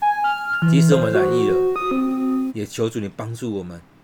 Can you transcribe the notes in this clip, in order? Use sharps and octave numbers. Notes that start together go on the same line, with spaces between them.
G#5
F6
E3
C5
F#4
D#6
C4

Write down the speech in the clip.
即使我们染疫了，也求主你帮助我们